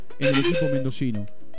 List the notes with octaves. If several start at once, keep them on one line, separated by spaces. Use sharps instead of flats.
C5
C#4
F4
C5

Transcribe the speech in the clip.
en el equipo mendocino.